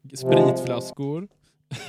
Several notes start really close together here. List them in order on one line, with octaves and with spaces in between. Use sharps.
C3 F3 G#3